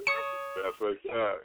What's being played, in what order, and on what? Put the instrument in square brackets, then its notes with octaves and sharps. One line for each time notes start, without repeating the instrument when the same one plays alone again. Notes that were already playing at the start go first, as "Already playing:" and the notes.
[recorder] C#5 [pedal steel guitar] A5 C#6 D#6 [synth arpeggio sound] C#7